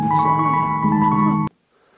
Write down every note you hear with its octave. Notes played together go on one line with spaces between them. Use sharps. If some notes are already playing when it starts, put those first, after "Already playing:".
Already playing: D#2 D#3 A3 G#5
B5
C#6
B5
C#6
B5
D#2 D#3 G#3 B5
A5
B5
C#6